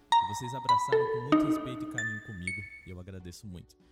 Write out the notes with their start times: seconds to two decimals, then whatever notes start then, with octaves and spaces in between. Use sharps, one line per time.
0.12 A#5
0.69 B5
0.92 A4
1.32 D#4
1.98 A6
2.47 C#7